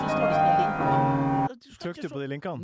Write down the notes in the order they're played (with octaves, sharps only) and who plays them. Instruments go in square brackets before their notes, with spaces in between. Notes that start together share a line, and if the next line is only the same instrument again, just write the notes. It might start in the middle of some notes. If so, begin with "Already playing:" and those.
Already playing: [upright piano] G#1 G2 D#3 G#5
D#5
F5
G5
D#2 C#3